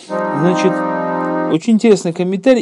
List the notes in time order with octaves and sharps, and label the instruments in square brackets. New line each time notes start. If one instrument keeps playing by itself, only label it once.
[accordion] F3 G3 C4 D#4